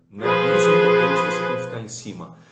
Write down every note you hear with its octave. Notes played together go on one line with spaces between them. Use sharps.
F3 G#4 B4 C5